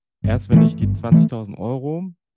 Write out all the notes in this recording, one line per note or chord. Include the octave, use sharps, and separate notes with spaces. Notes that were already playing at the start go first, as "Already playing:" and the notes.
G1
G2 E3 A3
G1
E3 A3